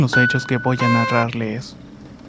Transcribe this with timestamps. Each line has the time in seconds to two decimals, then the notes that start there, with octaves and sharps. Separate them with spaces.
0.13 F#6
0.79 C5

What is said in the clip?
los hechos que voy a narrarles.